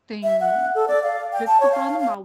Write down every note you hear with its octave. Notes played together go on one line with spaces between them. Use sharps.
E5
F#5
A4
D5
F5
G5
A5
C#5
F5
F5